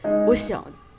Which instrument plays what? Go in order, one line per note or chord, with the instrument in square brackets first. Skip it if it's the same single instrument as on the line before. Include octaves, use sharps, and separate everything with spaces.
[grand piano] G#3 D#4 G#4